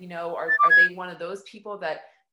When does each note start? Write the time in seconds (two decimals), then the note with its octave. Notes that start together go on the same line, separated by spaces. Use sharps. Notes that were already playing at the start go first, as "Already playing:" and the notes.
0.48 A6
0.59 D6
0.70 G#6